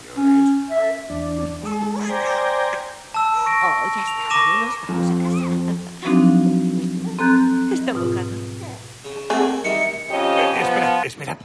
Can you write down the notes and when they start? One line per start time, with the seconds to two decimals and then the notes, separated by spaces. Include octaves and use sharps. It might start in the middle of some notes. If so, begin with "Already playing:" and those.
0.17 C#4
0.70 E5
1.10 E2 D4
1.63 G#3
2.09 C5 D5 G5 G#5 A#5
3.14 A5 E6
3.46 C#6 A#6 D7
4.08 F7
4.30 C#6 D6 A#6 D#7 E7
4.89 F2
6.05 F3 F#3 C4 D4 D#4 F#4
7.19 C4 A4 A#5 F#6 G6 A6
7.94 G#2 B2 F4
9.05 C#3
9.30 A3 A#3 C4 F#4 G#4
9.64 D#3 G3 D#4 E5 C#7
10.09 F2 F3 C#4 F4 G4 D#5
10.54 F3 B3